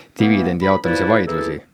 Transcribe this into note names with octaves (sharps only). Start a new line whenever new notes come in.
E3 A#3 B3
D2 F3 B5
F3 E4 B4 D5
E3 A#3 E4 G#4 A4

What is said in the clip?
dividendi jaotamise vaidlusi